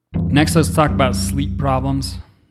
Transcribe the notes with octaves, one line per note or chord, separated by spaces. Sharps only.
F1 E2 G2 E3
C2 F#2 G3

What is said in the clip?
Next, let's talk about sleep problems.